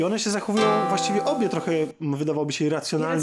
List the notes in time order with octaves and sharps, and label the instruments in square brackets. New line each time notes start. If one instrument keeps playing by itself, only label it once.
[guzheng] E3 C4 G4